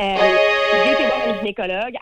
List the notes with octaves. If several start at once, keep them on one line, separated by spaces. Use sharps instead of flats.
G#4 C#5 D#5